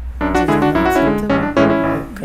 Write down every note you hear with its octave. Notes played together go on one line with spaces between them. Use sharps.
F#2 D4
D4 F#4
D3 G#3 E4 G#4
D4 F#4
F#2 E4
F#4
C#4 E4
D3 G#3
A1 C#4
D4
A2 E3 G#3 C#4 E4
C#4 E4
A1